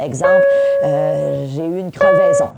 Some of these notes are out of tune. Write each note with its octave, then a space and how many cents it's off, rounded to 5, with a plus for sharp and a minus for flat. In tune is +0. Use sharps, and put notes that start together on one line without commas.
C#5 +5
C#5 +45